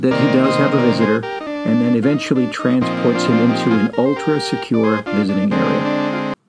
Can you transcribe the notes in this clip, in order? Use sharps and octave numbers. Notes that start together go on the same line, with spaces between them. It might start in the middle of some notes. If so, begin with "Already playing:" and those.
C3 D#3 A#3 A#4 D5
C5 D#5
D#5
A#4 D5
G#4 C5
G4 A#4
D#4
D4
F4
D#4
D4
D#4
A#2 F3 C4 D#4
D#4
D4 F4
D#4
D4 F4
D#4 G4
F4 G#4
A#4
C5
G4 A#4
D5
G#4 C5
D4 F4
D4
D3 G#3 C4
D4
F4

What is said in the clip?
that he does have a visitor, and then eventually transports him into an ultra secure visiting area.